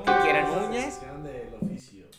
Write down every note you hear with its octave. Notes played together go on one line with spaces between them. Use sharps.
F#4 G4 C5 F#5 G5